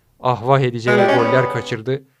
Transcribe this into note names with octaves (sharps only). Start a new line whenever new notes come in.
G#3
G3
C#4
B3